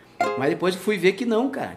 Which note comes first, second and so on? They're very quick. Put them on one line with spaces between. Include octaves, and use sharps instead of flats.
F5 C5 G#4